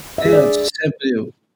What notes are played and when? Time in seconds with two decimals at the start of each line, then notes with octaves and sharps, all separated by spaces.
0.18 E5
0.26 G#4
0.33 D5